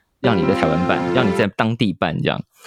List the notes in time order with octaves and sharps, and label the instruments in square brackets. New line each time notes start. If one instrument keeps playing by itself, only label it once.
[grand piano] G3 [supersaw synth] F4
[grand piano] C4
C4
[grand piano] C4 [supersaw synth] A4
[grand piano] F2
G3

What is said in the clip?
让你在台湾办，让你在当地办这样，